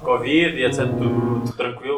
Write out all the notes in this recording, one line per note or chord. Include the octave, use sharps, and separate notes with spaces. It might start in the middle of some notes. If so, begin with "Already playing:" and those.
Already playing: D#3
C#3
B2
A#2
A#2
A#2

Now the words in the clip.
Covid e etc. Tudo, tudo tranquilo?